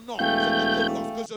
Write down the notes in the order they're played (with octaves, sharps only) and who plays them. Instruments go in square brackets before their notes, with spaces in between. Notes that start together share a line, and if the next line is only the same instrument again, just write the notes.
[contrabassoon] E1 [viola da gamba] A3 [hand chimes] F5 G5 G#5 [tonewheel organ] G6